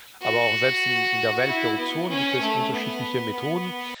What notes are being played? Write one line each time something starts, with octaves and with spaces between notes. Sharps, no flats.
F#4
E4
B3
C#4
A3
B3
B3